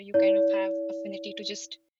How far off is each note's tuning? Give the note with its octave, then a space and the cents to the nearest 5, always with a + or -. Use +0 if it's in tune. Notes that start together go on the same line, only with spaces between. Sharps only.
E4 -10 C#5 +40